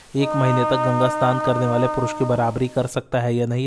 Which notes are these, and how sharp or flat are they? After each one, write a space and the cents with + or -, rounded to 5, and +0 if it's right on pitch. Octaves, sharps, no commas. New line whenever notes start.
D#4 -25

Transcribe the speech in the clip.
एक महीने तक गंगा स्नान करने वाले पुरुष की बराबरी कर सकता है या नहीं,